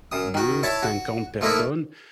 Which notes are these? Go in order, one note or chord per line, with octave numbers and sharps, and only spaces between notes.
F#2 D#6
D#3 F#4
E4 C#5 A5
F#4
F3 A3 A#3 D#4 E4